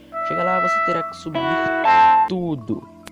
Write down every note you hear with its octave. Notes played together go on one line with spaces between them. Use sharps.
E5
E4 F#4
C4 A5